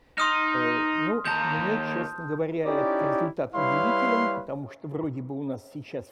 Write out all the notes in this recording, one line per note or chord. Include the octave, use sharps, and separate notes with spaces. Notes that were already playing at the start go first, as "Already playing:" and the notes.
D#4 C6 D#6 F6
D#2 A5 A#5 G6
C#4 D#4 E4 G4 D5
G3 E4 B4 C#5 F5 C6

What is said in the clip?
Э, ну, мне, честно говоря, этот результат удивителен, потому что вроде бы у нас сейчас